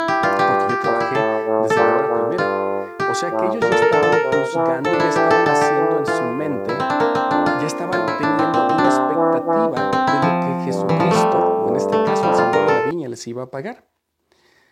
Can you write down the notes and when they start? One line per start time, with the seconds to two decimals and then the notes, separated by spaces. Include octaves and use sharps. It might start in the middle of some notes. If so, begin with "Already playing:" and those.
Already playing: E4
0.08 G4
0.23 G2 F4
0.39 G4
0.69 G4
0.84 A#2 G4
1.00 E4
1.15 A2 A4
1.45 A2
1.70 A4
1.77 A#2 G4
2.08 A#2
2.38 G2 F4
3.00 G4
3.31 A2
3.61 A#2 A#4
3.72 A4
3.82 A#4
3.92 D3 A4
4.03 A4
4.12 A#4
4.23 C3
4.32 A#4
4.53 E3
4.85 F3 A4
4.93 D4
5.00 E4
5.15 E3 G4
5.31 A4
5.46 D3 A4
5.61 G4
5.77 E3
6.08 E3 F4
6.38 G2
6.69 E4
6.80 C4
6.90 D4
7.00 A#3
7.15 C4
7.30 F2 D4
7.46 F4
7.92 A2 F4
8.08 E4
8.23 A2 D4
8.39 C4
8.54 A#2 C4
8.69 C4
8.78 D4
8.84 C3 C4
9.15 E3
9.46 E3
9.77 G2 C4
9.93 C4
10.07 E4
10.22 F3
10.68 G2
10.89 E3
11.00 F3
11.11 G3 A3
11.30 F2
11.61 G2
11.92 A3
12.07 G3
12.22 F2 G3
12.38 F4
12.53 G2 A#4
12.68 A4